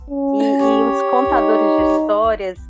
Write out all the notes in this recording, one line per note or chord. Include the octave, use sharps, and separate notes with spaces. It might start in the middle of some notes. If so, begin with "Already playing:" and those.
C#4
G4 C#5
D#4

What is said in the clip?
E, e, os contadores de histórias,